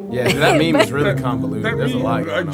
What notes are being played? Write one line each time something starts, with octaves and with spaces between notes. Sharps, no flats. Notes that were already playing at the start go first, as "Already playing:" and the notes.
Already playing: G3
A#3
C#2
C#3
G3
A#3
C#2
C3
E3
G#3
C#2 A#4
C3
E3 C5